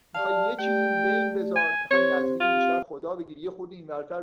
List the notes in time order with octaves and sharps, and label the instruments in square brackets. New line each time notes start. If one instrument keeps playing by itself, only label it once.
[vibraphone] G4 D5 A5 [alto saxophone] F5
[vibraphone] A3 G4 D5 [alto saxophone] G5
[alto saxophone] G#5
[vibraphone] C4 G4 C5 [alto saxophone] C#5
[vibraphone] C4 G4 F5 [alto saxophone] F4